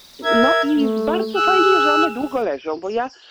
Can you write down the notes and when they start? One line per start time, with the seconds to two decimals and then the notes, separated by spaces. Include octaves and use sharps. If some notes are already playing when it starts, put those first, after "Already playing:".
0.24 A#4 E5 G#6
0.76 A3
1.35 G#4 E6 F#6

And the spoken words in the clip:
no i bardzo fajnie, że one długo leżą, bo ja